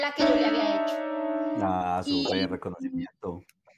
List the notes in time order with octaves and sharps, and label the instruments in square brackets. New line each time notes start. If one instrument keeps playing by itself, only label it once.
[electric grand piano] D4 D#4 C#5 E5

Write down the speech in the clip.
la que yo le había hecho. Ah, súper reconocimiento.